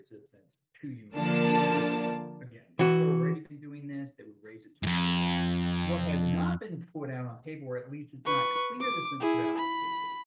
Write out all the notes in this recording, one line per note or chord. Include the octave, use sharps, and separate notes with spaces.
D3 F3 A#3 D4 A5
E3 F#4
F2 G#2
B4 C#6
D6
E4 G#4
B5